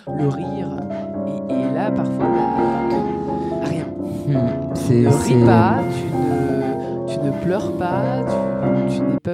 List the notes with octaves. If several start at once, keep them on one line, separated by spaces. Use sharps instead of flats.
F2 C#3 G3 G5
F5
G5
F2 C#3 G3 G#5
G#2 G3 C#4 F5
E5
E5
G#2 G3 C#4 C#5
C3 G3 C4 E4 E5
C3 G3 C4 E4
C#2 C#3 F3 A#3 G5
G5
G#5
C#2 C#3 F3 A#3 G5
F5
F2 E3 G#3 G#5
F2 E3 G#3 G#5
E5
G2 F3 C4 E4
G2 F3 C4 E4
E2 C#3 F3 E5
E2 C#3 F3
F2 E3 A#3 F5
F2 E3 A#3
F2 C3 F3 F5
F2 C3 F3 G5
F5
C3 F3 G#3 E5
G5
A#4
C3 F3 G#3 C5
C#5
E5
G#2 E3 G3 C#4 F4 E5
G#2 E3 G3 C#4 F4
C2 C3 G3 C4 F5
C5
A#4
C2 C3 G3 C4 C#5
C#2 C3 G3 C#4 F5
C3 G3 C#4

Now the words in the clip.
le rire. Et, là, parfois, bah, rien. Hmm, tu ne ris pas, tu ne, tu ne pleures pas, tu, tu n'es pas